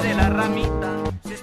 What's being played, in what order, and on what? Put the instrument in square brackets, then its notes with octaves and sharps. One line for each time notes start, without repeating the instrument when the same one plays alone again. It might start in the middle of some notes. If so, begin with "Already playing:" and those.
Already playing: [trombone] E3 [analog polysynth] G#3
[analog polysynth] G#3
[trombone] D#3
[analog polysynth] A2